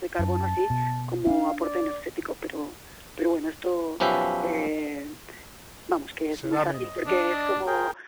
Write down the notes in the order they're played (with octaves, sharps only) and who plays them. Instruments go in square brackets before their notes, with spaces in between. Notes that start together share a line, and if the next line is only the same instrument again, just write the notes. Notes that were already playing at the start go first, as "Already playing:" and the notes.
[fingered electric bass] F#2 [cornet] A5
[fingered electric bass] B2
[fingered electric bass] C4 D4 [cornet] F5
[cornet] D5
[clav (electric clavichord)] B1 F3 C#4 G4 B4 E5
[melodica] A5
D#5
[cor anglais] D4
[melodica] D5 D#5 D#6
G#4 A#4 G5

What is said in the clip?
de carbono así como aporte energético pero pero bueno esto eh, vamos, que es muy fácil porque es como,